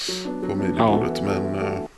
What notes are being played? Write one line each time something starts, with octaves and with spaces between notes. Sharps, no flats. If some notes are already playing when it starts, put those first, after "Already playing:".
F#3
B3 D4
F#3
B3 D4
E3
B3 F#4 A4
E3
B3 F#4 A4
E3
A3 D4 F#4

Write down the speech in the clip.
på midi-bordet. Men eh,